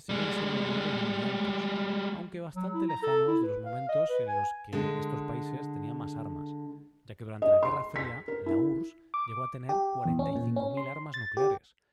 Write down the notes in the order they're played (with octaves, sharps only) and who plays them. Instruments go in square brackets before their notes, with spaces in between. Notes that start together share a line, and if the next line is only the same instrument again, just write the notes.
[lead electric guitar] G3 G#3
[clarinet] F#3
E4
A#5
A4
E4
B4
F5
D#5
B4
G#5
[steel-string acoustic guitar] D3 G#3
[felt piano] D#5
C6
B6
A#4
E4
[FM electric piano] D6
G4
E2
C#4
A#2
C#4
C6
A6
G4